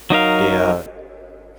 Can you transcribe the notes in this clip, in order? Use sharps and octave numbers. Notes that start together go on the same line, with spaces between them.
F#3 D#4 A#4 F5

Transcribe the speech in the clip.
der